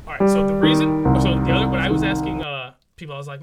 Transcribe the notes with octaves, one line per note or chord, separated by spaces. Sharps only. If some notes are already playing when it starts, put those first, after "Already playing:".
G3
D#3
C2
C2
D#3